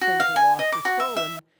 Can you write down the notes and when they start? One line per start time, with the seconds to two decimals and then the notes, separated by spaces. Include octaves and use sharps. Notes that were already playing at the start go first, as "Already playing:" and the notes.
0.01 F#4
0.20 F5
0.36 G#5
0.59 D#5
0.72 D6
0.85 F#4
1.00 E5
1.17 E5